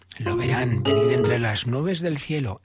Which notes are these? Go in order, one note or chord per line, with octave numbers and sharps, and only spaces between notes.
F4
C3
C#4 G#4 A4 E5
A2 A#4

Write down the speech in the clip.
lo verán venir entre las nubes del cielo.